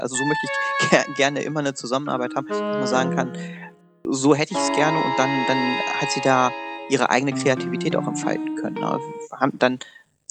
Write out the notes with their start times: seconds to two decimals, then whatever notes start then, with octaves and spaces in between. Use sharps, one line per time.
0.16 A5
0.47 C#5
2.06 D#4 F6
2.50 G#3
2.90 F3 F4 B4
4.54 C#4 E4 G#4 A#5
7.32 C3
7.57 F3
7.91 D3
8.23 D#4
8.76 A#4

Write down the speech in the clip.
Also so möchte ich ger gerne immer eine Zusammenarbeit haben, dass man sagen kann, so hätte ich es gerne und dann, dann hat sie da ihre eigene Kreativität auch entfalten können. Ne? Haben dann